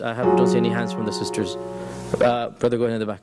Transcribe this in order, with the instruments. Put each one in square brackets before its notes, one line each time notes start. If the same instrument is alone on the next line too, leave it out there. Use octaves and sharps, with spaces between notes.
[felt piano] F#3 F4 F#4 G#4